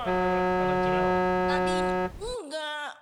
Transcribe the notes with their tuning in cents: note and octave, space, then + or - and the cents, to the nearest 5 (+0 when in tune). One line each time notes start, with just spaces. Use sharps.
F#3 -20